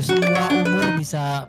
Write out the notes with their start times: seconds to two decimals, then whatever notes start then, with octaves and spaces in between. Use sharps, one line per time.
0.09 F#4
0.22 D5
0.35 F#3
0.50 D4
0.65 B4
0.82 D#4